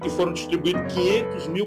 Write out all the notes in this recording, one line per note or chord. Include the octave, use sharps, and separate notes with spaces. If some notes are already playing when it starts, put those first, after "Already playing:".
E1 D#2 D#3 A3 B4
G#1 F#2 C#3 D#5
C#5
B4
A4